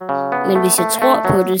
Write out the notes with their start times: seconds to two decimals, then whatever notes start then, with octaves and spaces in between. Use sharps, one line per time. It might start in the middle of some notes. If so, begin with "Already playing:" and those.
Already playing: F#3
0.09 C#3
0.32 B3
0.55 A3
0.78 A3
1.02 A3
1.25 F#3